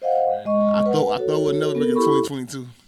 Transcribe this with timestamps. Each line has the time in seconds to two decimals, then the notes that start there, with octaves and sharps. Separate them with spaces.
0.02 C5 D#5 F5 F#5
0.45 G#3 D#5 C#6
0.86 B4 F#5
1.18 F#4 A4 C#5
1.75 B3 A4 A#4
1.95 E4 G4 A4 B5 C#6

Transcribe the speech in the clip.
Brand new. year. I thought I thought we'd never make it 2022.